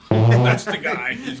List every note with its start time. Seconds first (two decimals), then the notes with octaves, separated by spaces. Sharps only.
0.11 A2
0.24 A#2
0.37 B2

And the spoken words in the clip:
that's the guy.